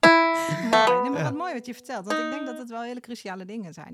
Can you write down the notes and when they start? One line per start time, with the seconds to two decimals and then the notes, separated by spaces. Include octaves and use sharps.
0.03 E4
0.73 A3
0.87 B3
2.10 D#4